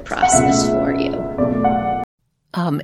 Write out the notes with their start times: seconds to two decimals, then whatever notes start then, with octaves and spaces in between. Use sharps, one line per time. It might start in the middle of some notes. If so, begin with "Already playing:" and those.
0.22 F#5
0.32 C#2 B2 A3 E5
1.38 E2 B2 A3 D5
1.64 F#5